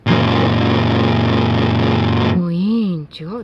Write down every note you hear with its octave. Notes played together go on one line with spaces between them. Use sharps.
F#2 A#2